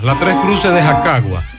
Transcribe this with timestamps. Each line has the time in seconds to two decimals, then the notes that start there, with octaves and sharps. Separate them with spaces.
0.11 G3 D4
0.20 A#3
0.29 G3 C#4
0.39 A4
0.47 F3 G4
0.60 F4
0.66 G2
0.72 D4
0.84 C#3 A#3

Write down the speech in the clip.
La Tres Cruces de Jacagua.